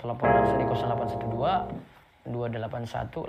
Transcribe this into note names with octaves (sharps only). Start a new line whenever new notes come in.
C2 A#2 E4 G#4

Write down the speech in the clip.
telepon langsung di 0812 281